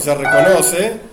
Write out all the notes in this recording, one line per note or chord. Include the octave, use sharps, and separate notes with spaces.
F#5
E5
F#4